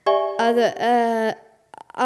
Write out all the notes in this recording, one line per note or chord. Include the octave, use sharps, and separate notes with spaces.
G4 D5 E5 G#5 C#6